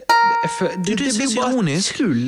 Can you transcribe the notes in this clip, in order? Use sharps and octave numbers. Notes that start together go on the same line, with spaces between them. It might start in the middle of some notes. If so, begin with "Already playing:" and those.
A#4